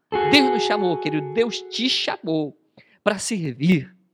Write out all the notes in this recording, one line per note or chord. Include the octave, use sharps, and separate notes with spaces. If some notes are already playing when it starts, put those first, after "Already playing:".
F#4 G#4 A4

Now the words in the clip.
Deus nos chamou, querido, Deus te chamou para servir